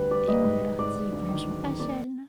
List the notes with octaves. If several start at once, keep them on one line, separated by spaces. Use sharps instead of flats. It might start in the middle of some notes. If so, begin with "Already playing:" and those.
Already playing: D2 G3 B4
G3 D5
G3 D#5
G#2
G#2
G#2 D5
G#2
D2
D#3
F#3
D#3
A#3 D5